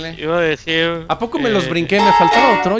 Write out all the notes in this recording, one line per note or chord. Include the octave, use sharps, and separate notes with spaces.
G#4 A4 A#5
D4 F#4 F5 A#5